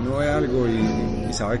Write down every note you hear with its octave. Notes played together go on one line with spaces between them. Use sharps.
F#4
D#1 A1 B5 D7